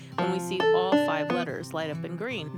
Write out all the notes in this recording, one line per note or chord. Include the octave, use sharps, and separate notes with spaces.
F3
A4
D4
B3